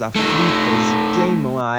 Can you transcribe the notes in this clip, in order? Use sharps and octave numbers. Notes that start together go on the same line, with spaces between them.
A3 D#4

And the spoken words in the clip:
aflitas e queimam a